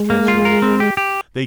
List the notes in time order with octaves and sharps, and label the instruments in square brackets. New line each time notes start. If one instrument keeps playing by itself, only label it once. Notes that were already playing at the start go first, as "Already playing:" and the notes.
Already playing: [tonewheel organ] G#3
[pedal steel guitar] A#3
F4
A#4
C4
G4
G4